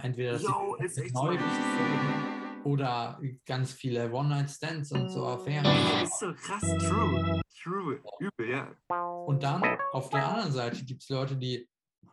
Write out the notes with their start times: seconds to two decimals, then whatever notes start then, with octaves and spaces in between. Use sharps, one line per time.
1.37 G#3 B3 C4 D4 F#4 G4
4.95 F#3 F7
5.65 F#2 A2 G3 B3 D4 F#4 D5
6.62 F#2 E3 E5
8.90 F3
9.62 B1 E4 A4 D#5
9.79 C#5
10.12 G#4 E5 A#5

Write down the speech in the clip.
Entweder dass Yo, sie neue Beziehungen oder ganz viele One-Night-Stands und so Affären. Ey, ist so krass, true. True, übel, ja. Und dann auf der anderen Seite gibt es Leute, die,